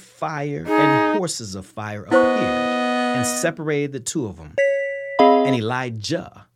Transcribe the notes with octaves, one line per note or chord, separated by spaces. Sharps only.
D#4 G#4
B3 E4 C5 D#5 C#6
C#5 B6
C4 G#4 D#5 F5 B5